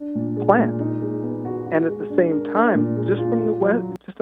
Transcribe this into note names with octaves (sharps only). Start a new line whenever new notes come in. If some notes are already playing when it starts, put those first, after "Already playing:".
Already playing: D4
A#2
G#3
A#2
D#4
G#3
B3
F#4
F#4
G#3
D4
A#4
D4
A#2
G#3
F4
F4
F#3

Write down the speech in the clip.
plant. And at the same time, just from the west, just